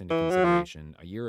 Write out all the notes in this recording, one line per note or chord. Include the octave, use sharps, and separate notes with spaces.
E3
F#3
F3